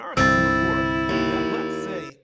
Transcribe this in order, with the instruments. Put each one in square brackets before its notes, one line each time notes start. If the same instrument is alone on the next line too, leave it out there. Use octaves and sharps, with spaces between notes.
[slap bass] C2 G2 D3 [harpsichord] C4 [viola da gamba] E4 [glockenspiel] E6 A6
[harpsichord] D#2